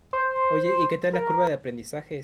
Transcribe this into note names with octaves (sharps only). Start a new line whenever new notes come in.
C5
A#4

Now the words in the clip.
Oye, ¿y qué tal la curva de aprendizaje?